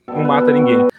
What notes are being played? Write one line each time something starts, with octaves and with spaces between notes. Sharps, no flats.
B2 G3 B3 A4
B4
A4
F#4
G3 B3